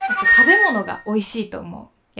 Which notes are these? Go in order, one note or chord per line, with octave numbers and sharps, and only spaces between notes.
G5
F#6
D6
A#6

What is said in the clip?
あと、食べ物が美味しいと思う。